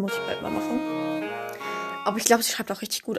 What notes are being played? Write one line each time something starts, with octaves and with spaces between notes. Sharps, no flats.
F#2 C#3 G#3 A#4
G#2 F3 G#3 D#4
C#3 F3 A#3
A#2 G#3
F#2 F3 G#3 C#4